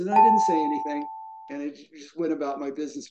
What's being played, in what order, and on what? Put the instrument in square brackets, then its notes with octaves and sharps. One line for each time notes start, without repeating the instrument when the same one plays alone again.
[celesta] G5 A5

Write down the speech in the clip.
And I didn't say anything, and I just went about my business.